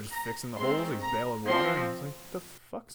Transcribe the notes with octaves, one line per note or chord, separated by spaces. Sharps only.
A#5
D#3 G#3 C4 C6
A#5
F3 C4 C6